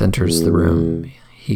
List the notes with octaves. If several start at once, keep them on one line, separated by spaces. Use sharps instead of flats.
E2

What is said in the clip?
enters the room. He